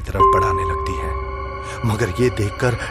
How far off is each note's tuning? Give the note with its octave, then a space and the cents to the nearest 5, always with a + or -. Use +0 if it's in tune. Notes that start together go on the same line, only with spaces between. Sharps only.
G4 -5 C6 +0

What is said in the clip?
तरफ़ बढ़ाने लगती है। मगर ये देखकर